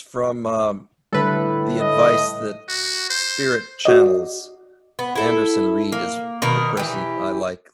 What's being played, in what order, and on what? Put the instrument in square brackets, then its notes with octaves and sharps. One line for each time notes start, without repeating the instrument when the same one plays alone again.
[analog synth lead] A2 [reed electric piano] D3 G3 [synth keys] A4 B4
[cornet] D#5
[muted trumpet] F#4
C5
[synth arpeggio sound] F#4 D5 D#5
[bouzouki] B3
E4 A4
A#3
B2 D#3 A#4
E3 G4